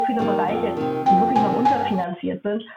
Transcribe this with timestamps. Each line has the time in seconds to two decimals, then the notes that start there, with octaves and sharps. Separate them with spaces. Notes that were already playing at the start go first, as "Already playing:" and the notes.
Already playing: G5
0.19 D#3 G3 A#3
0.48 F2
0.77 C3 D#3
1.06 F2 G5
1.36 C3 D#3 G#5
1.65 G2 G#5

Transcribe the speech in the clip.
viele Bereiche, die wirklich noch unterfinanziert sind.